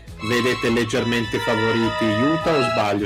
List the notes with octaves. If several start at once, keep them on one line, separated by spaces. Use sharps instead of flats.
C6 C#6 E6
B5 E6 A6
A#4
D#5
E5 G#5 E6 F6